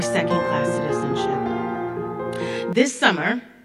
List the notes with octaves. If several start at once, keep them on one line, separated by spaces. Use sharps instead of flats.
A#2 D5
F3
C5
A#2
F3
A#2 G#4
F3
G4
A#2
F4
F3
A#2 F4
F3 G#4
A#2 C5
F3 A#4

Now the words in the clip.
second class citizenship. This summer,